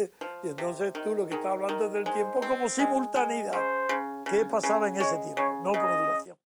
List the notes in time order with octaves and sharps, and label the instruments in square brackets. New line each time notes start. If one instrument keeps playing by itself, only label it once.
[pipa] F3
C3
D#3
[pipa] D#3 [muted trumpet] G#4
[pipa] D#3 [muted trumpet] A#4
[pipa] G#3 [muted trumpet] C5
[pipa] C4
G#3
G#3
[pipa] C#3 [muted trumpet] C5
[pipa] C#3
C#3
C#3
[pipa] G#3 [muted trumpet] C#5
[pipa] C#3 [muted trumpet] C#5
[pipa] C#3 [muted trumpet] D#5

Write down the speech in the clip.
y entonces tú lo que estás hablando es del tiempo como simultaneidad. ¿Qué pasaba en ese tiempo? No como duración.